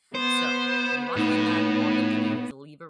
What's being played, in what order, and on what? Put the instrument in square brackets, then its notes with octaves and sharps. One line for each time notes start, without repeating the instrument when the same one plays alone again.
[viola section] B3 [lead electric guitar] C5
[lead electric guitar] A2 [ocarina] D#4